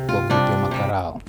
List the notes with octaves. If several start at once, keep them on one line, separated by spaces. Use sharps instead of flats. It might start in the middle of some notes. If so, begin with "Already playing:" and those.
Already playing: C3
F4
C3 G3 D4
C3 G3